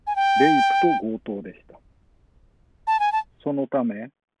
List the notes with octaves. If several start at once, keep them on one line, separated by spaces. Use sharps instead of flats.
G#5
G5
A5
G#5
A5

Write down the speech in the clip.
レイプと強盗でした。そのため、